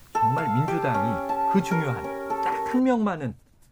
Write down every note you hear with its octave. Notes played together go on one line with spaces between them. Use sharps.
A4
F5
G4
C#4
A5
A#4
C#4
A4
A#4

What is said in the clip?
정말 민주당이 그 중요한 딱 한 명만은